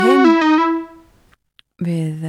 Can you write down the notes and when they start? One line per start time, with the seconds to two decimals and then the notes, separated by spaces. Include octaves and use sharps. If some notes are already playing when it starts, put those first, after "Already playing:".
Already playing: F#4
0.24 E4
0.41 D#4
0.58 E4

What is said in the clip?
heim. Við